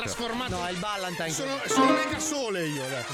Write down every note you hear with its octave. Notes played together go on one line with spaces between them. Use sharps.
A4
C4
C5
D#4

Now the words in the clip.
trasformato. No, è il Ballantine. Sono, sono mega sole io adesso.